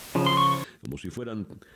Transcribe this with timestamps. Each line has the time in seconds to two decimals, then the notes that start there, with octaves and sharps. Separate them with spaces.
0.15 C#3 F3
0.26 C6
0.37 C#6